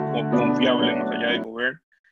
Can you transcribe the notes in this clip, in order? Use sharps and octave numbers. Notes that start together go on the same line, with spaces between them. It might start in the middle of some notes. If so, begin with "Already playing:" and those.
Already playing: D3 A3 F#4
B2 B3 D4
F#3 A3 D4 F#4
F#3 B3 E4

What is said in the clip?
confiable más allá de Gobert.